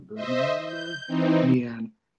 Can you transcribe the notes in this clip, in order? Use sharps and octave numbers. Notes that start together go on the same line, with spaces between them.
C5 D#5 E5
G6
E3 C4 D#4